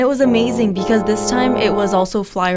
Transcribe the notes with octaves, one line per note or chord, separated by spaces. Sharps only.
F2 B2
G#2 G3 G#3 F4 A4